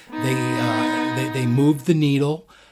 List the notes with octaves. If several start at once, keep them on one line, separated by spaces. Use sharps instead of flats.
B3 D#4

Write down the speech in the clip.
They uh, they they moved the needle,